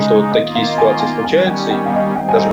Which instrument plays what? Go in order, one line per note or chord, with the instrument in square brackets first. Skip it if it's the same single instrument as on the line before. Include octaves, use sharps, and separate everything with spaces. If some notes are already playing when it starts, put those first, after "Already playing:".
Already playing: [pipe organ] C#3 G#3 D#4
[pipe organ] D#3 A#3 F4 [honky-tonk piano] D#5
[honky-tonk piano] F5
G#5
G#5
[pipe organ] D#3 G3 C#4 [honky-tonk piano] G#5
[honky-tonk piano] G5
G5
F5
D#5
[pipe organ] D#3 G3 C4 D#4 [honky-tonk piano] G5
[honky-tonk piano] G#5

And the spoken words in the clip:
что такие ситуации случаются, и даже в